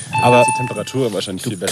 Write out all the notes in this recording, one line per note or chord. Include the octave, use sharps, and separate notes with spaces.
A5